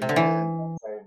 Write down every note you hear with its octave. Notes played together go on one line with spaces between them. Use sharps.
C3
D3
E3